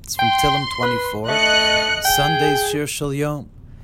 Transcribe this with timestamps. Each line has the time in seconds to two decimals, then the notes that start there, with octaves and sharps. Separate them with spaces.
0.19 G5 C6
0.83 B4
1.29 A3 D#5 F#6 C#7
2.05 G#4 G5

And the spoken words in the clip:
It's from Tehillim 24. Sunday's Shir Shel Yom.